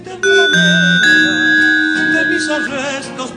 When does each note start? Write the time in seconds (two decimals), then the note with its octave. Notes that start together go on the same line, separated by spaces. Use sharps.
0.23 G4 F#6
0.53 F3 G6
1.03 D#4 G#6